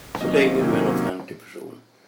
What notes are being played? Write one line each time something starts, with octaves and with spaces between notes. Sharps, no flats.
C3 D#3 F#3 A#3 C#4 D#5
C3 D#3 F#3 A#3 C#4